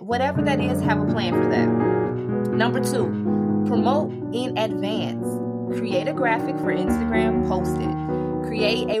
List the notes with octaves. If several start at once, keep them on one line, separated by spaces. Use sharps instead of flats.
F#2
D3 G#3 D4
F#2
D3 G#3 D4
A#2
F#3 A#3 D#4 G#4
A#2
F#3 A#3 D#4 G#4
B2
G#3 B3
B2
G#3 B3
G#2
D#3 G#3 B3 F4
G#2
D#3 G#3 B3 F4
B2
F#3 D4
B2
F#3 D4
A#2
F#3 B3
A#2
F#3 B3
D#3
F#3 D4
D#3
F#3 D4
D#2
D#3 F#3
D#2
D#3 F#3
D#3
F#3 B3
D#3
F#3 B3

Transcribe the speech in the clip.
Whatever that is, have a plan for that. Number two, promote in advance. Create a graphic for Instagram, post it. Create a